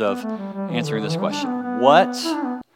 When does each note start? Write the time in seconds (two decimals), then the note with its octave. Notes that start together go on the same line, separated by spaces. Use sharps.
0.07 B3
0.22 A3
0.37 G3
0.53 G3
0.69 E3
0.84 D3
1.00 D3
1.10 E3
1.20 G3
1.31 D4
1.46 B3
1.62 B3
2.24 E4
2.34 D4
2.45 B3